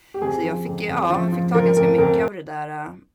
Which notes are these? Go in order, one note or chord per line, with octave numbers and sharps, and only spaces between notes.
G4
F2 G#4
F3
F2
F2
F3
F3
F3 A#4
F2 A#4
F2 A#4